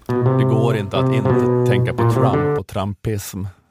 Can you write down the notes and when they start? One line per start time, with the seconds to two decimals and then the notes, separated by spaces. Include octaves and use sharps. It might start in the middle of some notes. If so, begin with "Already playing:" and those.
0.09 B2
0.26 C3
0.95 C3
1.25 C3
1.30 B2
1.99 A#2
2.16 C3
2.33 D3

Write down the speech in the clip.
Det går inte att inte tänka på Trump och trumpism